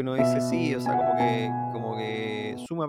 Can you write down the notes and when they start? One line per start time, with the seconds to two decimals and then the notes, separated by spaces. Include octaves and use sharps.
0.18 B2 E5
0.52 B2
0.86 B2 G#5
0.93 F#5
1.01 E5
1.07 F#5
1.20 B2 G#5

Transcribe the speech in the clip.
uno dice sí, o sea, como que, como que suma,